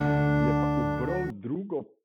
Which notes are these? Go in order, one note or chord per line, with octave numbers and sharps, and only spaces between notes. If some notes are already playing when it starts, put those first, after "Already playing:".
Already playing: D2 D3 A3 D4
F#4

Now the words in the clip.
je pa ubral drugo